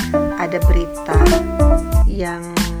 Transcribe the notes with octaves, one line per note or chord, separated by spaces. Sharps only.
D4
G#4
F4
E4
D4
E4